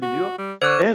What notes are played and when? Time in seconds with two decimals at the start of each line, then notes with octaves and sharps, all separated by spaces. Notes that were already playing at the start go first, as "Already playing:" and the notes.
0.02 F#4
0.38 G3
0.62 D3 C5 C#6 D6 F#6 G#6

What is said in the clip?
biliyor. En